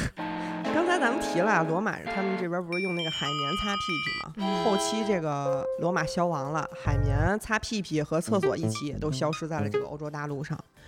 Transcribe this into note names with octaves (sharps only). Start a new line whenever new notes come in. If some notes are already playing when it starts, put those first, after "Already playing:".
A2 F3 D#4 A5
A3 C4 G#4 D5 E5 G#5
A#3 G4 A4 F5
D7
G7
F#7
D#6
D#6
F#7
D#6
D7
B6
E4 G#4 G5
C5
G#1 G2 A#2
A2
G4
A2
D6
G1
C3
D#6
G#2
G#4